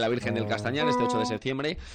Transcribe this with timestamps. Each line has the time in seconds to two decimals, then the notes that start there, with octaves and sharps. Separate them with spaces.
0.22 G#2
0.81 B3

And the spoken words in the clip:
la Virgen del Castañar este 8 de septiembre